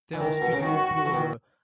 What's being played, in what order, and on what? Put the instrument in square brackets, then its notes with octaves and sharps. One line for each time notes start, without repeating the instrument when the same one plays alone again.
[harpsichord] E3
[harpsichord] D#3 [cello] A#4
[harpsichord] B2
C#3
[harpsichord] D#3 [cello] F#4
[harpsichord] E3
D#3